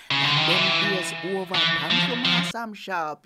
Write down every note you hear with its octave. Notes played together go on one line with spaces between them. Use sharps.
C#3
D3
D#3
E3
E3
F3
F3